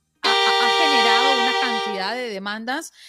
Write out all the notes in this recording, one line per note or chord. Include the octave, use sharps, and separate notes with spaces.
G4 A#4